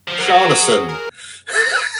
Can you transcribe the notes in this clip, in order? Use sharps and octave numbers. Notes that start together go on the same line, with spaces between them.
F3
F#3 A#4
F#4
G#4
A#4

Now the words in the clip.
Charlison.